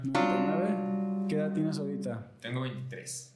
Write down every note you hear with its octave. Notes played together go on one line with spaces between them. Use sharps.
F#3 G3 D4 F4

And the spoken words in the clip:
¿99? ¿Qué edad tienes ahorita? Tengo 23.